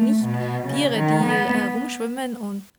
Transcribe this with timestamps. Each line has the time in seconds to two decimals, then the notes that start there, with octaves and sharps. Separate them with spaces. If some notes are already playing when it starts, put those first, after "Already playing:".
Already playing: A3
0.24 B2
0.66 C#3
0.95 D#3
1.23 B3